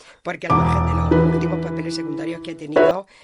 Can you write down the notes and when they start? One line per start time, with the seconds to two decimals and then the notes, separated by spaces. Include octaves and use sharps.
0.50 E1 D6
1.11 E3 B4
2.76 F#4 B4 C#5 E5